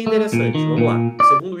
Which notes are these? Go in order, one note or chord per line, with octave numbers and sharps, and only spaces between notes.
A3
A#2
D#3
A#2
D5